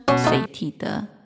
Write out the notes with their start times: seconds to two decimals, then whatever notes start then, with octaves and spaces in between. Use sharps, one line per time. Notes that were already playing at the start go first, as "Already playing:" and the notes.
0.08 B2 C#4
0.24 A3 D#4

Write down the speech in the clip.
谁替得？